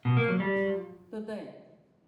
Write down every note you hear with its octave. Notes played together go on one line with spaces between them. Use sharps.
B2
A#3
F#3
G3